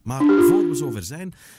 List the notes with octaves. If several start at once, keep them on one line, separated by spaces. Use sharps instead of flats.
D4
G4
F4